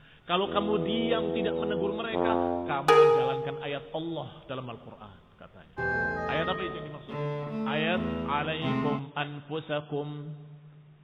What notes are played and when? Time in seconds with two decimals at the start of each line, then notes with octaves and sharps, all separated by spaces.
0.46 E2
2.13 F2
2.88 G#4 A#4
5.78 E2 B2 G4 C5 G#5
5.91 B1 A3
6.16 D#5
7.09 D3
7.49 A3
7.93 E2
8.61 C3 G#3 A3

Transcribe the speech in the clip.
kalau kamu diam tidak menegur mereka, kamu menjalankan ayat Allah dalam Al-Qur'an katanya. Ayat apa itu yang dimaksud? ayat alaikum anfusakum